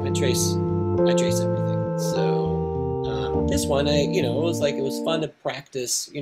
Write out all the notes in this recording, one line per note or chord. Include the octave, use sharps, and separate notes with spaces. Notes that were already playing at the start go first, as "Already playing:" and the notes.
Already playing: G2 F4 A4
E3
G2
G2
F3 A4 C5
A2
E3
E3
A4
E3 G4 A#4
E2
C3
D2
E2 A#3 D4
E2
E3
A2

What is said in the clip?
I trace, I trace everything. So um, this one, I, you know, it was like it was fun to practice, you